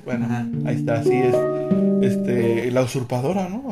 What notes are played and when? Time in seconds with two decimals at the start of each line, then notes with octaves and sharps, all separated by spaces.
0.13 A#3
0.53 D3
1.06 F#4
1.33 D#5
1.71 G3
2.39 A#4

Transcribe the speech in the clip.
Bueno, Ajá. ahí está, así es. Este, la usurpadora, ¿no?